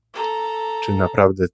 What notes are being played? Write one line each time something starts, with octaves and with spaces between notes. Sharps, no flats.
A4 A#5